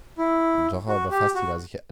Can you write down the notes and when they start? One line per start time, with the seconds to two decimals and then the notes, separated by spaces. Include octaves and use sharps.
0.18 E4
0.88 F#4
1.11 G4
1.35 F#4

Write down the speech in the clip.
Doch, aber bei fast jeder. Also ich